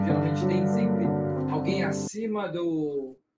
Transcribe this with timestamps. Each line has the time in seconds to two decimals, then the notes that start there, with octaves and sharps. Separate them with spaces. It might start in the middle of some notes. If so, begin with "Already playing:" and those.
Already playing: G2
0.09 D3
0.41 F#3
0.73 A#3
1.05 D3
1.36 C4
1.68 G3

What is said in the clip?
Geralmente tem sempre alguém acima do,